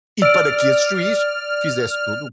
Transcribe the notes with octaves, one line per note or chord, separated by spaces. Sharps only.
D5 E6 F6 D7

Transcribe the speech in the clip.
e para que esse juiz fizesse tudo o